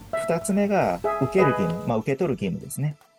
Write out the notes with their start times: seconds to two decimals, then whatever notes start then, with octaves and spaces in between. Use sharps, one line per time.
0.13 E5
1.04 G#4 E5
1.38 G#4 B4 D#5